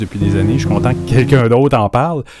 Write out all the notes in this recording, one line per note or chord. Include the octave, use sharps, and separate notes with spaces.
G1 E3
F2 F3
C#3